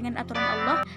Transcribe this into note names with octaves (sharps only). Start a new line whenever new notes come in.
B3 D5
C4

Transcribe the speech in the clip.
dengan aturan Allah